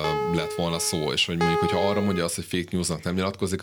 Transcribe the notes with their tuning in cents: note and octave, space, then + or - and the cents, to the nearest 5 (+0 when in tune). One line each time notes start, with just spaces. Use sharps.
G#4 +35
G#4 +0